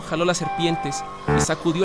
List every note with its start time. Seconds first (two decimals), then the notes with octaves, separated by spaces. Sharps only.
0.42 G5
1.28 D2 A4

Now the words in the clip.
jaló las serpientes y sacudió